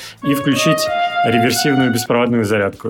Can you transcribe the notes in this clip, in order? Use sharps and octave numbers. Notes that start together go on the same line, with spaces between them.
C#5
D#5
F5
F#5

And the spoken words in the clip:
и включить реверсивную беспроводную зарядку.